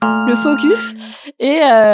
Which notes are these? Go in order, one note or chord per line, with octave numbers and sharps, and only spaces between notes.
A#2 A3 F6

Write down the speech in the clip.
le focus. Et